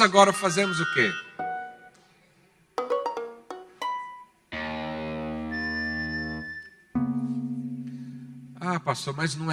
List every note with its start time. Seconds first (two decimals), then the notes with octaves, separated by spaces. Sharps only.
0.12 A#6
0.34 D#6
0.49 G6
0.63 F6
0.79 F#6
1.01 E7
1.39 F#5
2.78 B3
2.90 B4 C#5
3.06 A#5
3.17 A#3
3.50 F#4
3.82 B5
4.53 D#2
5.51 A6
6.95 C#3 A#3 B3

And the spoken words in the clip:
agora fazemos o quê? Ah, pastor, mas não